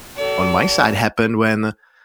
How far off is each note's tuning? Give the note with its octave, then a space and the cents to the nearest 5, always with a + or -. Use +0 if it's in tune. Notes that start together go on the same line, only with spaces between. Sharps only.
F#4 +40 A4 +5 D5 -45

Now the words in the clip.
on my side happened when,